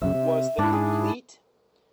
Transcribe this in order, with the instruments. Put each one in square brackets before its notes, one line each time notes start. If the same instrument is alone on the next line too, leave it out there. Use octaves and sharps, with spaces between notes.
[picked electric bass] B1 F#2 C#3 [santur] E5
[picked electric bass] C3
[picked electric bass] G#2 [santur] D4 E4
[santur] G#4